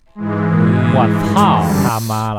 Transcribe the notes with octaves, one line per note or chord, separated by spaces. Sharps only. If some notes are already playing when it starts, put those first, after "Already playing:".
G#2 E3 G#3
F#2 D3 G3